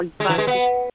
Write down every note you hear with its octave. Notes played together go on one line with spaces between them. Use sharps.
G#3
E3
G#3
B3